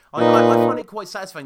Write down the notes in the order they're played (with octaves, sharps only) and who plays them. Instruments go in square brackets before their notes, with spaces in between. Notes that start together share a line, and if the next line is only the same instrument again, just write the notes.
[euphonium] A#2 [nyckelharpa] D#4 B4